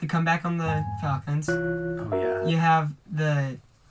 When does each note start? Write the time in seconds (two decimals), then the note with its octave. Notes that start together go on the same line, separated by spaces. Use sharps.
0.65 F2 G#2 G#5
1.48 C2 E3 F4 C#5 F#6
2.12 F#4 A#4 E5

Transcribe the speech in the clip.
the comeback on the Falcons. Oh yeah. You have the